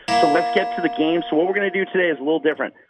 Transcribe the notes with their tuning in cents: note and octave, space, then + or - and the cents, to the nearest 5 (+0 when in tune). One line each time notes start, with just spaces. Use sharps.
A#3 +15 E4 +10